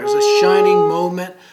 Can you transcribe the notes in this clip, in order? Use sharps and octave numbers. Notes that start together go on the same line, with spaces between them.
G#4